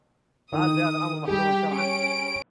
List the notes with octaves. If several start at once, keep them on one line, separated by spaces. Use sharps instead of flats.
D#3 D#6
G3 G4 G#4
C#4 D7